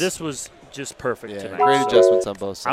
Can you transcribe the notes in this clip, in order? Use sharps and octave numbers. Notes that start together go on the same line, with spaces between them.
G#4 F#5 B5 E6
F#4 A#4 C#5 E5